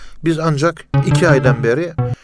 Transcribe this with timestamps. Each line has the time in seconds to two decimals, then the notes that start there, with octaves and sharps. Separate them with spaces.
0.94 C#3
1.11 D3
1.29 D3
1.46 C#3
1.98 B2